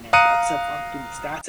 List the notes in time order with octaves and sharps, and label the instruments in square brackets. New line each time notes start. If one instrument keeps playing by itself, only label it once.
[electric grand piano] F5 A#5 D#6 F#6 C#7 D#7